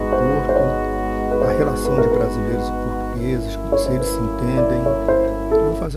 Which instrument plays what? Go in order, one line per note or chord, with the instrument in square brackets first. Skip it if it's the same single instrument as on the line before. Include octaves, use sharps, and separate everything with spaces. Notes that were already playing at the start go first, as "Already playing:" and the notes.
Already playing: [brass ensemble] G#3 B3 D#4 F#4
[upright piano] C5
C5
C#5
B4
C5
B4
A#4
B4
[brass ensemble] A2 F#3 A#3 C#4 E4
[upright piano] C#5
C5
B4
D5
C#5
C5
A4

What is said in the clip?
do Porto, a relação de brasileiros e portugueses, se eles se entendem. Eu vou fazer